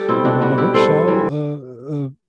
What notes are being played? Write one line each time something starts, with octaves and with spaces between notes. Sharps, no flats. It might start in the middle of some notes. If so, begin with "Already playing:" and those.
Already playing: G3 G4 A4
B2 C4 E4
D4 F#4
G3 D4 F#4
E4 G4
G2 A4 C5
E3 G3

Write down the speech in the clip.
aber in der Rückschau äh, äh,